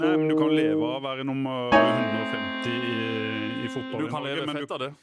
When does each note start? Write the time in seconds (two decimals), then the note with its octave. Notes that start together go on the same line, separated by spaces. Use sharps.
0.03 D#3
1.72 A3 C4 D#4 C#5 E5 G#5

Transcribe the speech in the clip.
nei, men du kan leve av å være nummer 150 i, i fotball Du i kan Norge, leve men, fett av det.